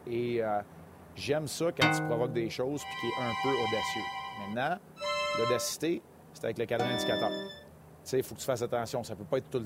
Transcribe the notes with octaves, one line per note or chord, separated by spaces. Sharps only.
D#3 C5 F#5 G5
G5 B5 C6
D5 C6 E6
F3 G3 C4 D#4 F#5 A6